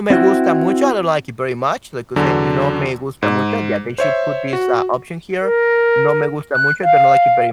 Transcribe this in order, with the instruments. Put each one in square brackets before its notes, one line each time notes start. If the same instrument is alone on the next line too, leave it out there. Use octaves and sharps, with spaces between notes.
[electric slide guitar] C4 E4 F#4
[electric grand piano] E2 D3 F#3
G#2
C5 C#5 E5
F#4
[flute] A#4
F#6
F5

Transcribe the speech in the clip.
me gusta mucho. I don't like it very much. They could say no me gusta mucho. Yeah, they should put this uh, option here. No me gusta mucho. I Don't like it very